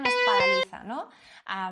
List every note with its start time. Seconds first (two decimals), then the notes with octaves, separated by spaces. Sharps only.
0.06 B4
0.40 C5